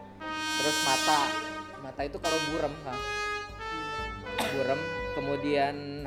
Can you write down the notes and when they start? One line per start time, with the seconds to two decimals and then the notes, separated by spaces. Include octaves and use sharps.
0.22 D#4
2.24 D#4
2.92 G#4
3.60 A4
4.27 B4